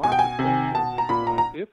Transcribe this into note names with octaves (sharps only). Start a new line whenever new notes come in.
B2 G#5
G5
G#5
C3
D#3
B2 A5
A#5
A#2 B5
A#5
A#5